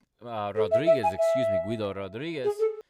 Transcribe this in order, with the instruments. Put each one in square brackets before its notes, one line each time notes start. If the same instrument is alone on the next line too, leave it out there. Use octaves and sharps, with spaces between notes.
[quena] A4
E5
E5
G#5
E5
G#4
A4